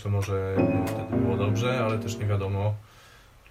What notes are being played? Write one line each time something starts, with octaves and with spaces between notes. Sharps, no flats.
G#1 A2 F3 C#4 D#7
C2 A#2 G3